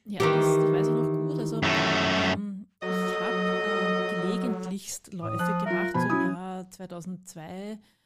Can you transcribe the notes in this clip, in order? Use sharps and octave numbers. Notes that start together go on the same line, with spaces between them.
D#3 E3 G4
F#2 A3
A#2 F#3 A4 D#5
A2 D#6
F3 F#6
F#3 F4 A#4 E5
B2 F3 G#5 B5
F#3 C#4 E4 D#6